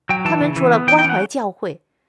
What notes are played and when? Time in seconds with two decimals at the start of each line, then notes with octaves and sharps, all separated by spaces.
0.09 F#3 G5
0.25 E3 A5
0.41 C#3
0.56 E3
0.73 B3
0.87 E3 G5
0.99 G5
1.04 C#4
1.10 F#5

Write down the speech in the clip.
他们除了关怀教会，